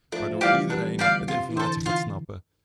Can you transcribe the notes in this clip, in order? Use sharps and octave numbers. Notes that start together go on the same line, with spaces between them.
F3 A3 D4
F3
E3 G3 G4 D5 F5
G3 B3 D4
D3 G4 D5 F5
C3 F4
E3
D3 A4 C5
F4